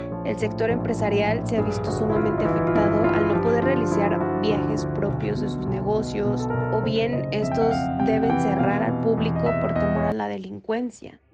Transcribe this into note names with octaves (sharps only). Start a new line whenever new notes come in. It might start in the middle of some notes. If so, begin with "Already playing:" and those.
Already playing: A#1 C#5
F3
A2
A#1
A2
A#1
G2 G#4
G1 F#4
E4
G1 F4
D#4
E3 E4
F4
G2 E4
G2 F4
F3 G4
D3 F4
F3 E4
F3 F#4
D2
D2
B1
B2
B1
B2
B2
A4
B1 A#4
A4
F#1 C5
F#1 D#5
F2 E5
G5
F#5
F2 F5
C3 G5
F#5
E3 G5
B2 F5
B2
E2
D#5
E2 E5
E2 D#5
C#5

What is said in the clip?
El sector empresarial se ha visto sumamente afectado al no poder realizar viajes propios de sus negocios, o bien estos deben cerrar al público por temor a la delincuencia.